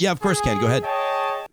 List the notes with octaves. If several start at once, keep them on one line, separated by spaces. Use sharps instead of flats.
G#4
G#4 C#5 D#5 G5 A5